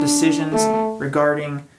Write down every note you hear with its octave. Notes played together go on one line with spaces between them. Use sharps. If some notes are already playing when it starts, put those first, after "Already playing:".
Already playing: D4
A3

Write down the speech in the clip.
decisions regarding